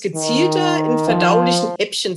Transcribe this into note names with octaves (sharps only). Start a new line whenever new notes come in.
D#3
F3